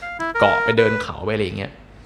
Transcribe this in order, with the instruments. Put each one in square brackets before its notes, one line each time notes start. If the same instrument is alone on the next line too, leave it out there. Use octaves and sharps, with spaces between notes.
[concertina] F5
E4
A#4
B4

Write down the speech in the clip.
เกาะไปเดินเขาไปอะไรอย่างเงี้ย